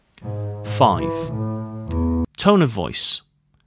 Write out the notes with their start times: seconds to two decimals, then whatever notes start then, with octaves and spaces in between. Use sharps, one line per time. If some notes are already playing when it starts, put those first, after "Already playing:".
0.22 G#2
0.64 G#2
0.97 E3
1.27 A2
1.87 E2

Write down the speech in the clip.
5. Tone of voice.